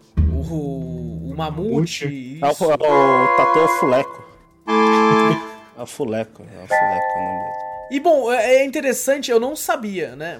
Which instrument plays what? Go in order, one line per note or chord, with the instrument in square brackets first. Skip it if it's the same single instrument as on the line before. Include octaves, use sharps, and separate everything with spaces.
[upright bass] D#2 E3
[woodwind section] F4 B4 C#5 C6
[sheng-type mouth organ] A3 E4 G#5 A5 C6 D6
[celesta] C5 D#5 G5 A5 A6 B6